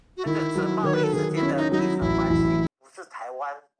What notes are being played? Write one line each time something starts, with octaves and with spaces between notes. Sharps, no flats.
F#4
D#3 E4
F#3
D#3 C#5
B4
A4
D#3 G#4
E4
C#4
D#4
F#3 D#4
E4
A1 E4
A1